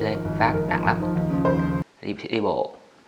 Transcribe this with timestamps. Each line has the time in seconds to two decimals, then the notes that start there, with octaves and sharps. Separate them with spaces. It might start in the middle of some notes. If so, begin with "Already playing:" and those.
Already playing: G#1 A#4
0.09 G#2 F3
0.25 G#1
0.39 G#2 F3
0.54 G#1 A#4
0.69 G#2 F3
0.85 G#1
0.99 G#2 F3
1.15 D#2
1.29 C#3 F3
1.45 D#2 C5
1.60 C#3 F3